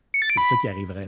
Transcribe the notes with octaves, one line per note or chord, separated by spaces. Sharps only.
C#7
A6
D7
B5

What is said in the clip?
C'est ça qui arriverait.